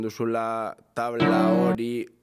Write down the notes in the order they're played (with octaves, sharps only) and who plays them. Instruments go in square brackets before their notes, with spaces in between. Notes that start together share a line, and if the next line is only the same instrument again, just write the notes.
[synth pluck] D3 E4 [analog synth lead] F#3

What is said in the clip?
duzula tabla hori